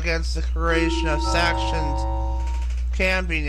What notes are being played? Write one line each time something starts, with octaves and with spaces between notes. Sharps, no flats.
E4 F4 A#5
A2 D#5 E6